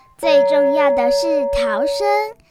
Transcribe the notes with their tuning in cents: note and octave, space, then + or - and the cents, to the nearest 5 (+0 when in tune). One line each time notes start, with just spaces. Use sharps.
C#5 +20 A#5 +0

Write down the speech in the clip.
最重要的是逃生。